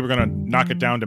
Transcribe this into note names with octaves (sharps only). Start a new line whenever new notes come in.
F2 D3 G3
F3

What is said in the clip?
were going to knock it down to